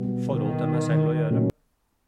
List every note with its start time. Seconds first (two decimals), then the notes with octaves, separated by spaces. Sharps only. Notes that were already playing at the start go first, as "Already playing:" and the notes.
Already playing: B2 G3 B3
0.28 D#3
1.30 A#2 F#3 A#3 C#4